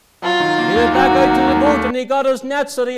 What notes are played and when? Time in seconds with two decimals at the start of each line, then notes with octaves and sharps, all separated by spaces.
0.22 F#3 F4
0.40 D#3
0.58 A#3
0.76 D#2
0.94 F#3 F#4
1.12 D#3
1.30 A#3
1.48 D#2
1.66 A3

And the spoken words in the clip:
And he went back out to the boat and he got his nets that he